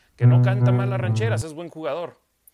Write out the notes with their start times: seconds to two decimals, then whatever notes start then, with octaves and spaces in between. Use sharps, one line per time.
0.22 B2
0.61 B2
0.99 A2